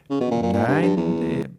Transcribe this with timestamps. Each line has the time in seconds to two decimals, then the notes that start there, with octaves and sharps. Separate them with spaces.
0.10 C#3
0.21 B2
0.31 A#2
0.42 A#2
0.53 A#2
0.68 G2
0.83 G2
0.97 E2